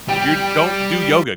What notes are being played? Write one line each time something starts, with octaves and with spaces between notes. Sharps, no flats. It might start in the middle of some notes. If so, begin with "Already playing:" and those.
G3 G5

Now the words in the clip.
you don't do yoga.